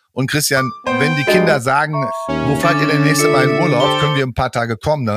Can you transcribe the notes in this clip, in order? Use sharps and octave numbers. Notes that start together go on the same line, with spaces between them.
D6
B3 C5 G5
G2 G#3 F#4 D#5
E5 A#5 C#6
D#2 C#4
D3 D6 A6
F4 A4 D5 E5 C#7
G4 A4 C5 D5 C6 G7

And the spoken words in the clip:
Und Christian, wenn die Kinder sagen, wo fahrt ihr denn nächste Mal in Urlaub, können wir ein paar Tage kommen, dann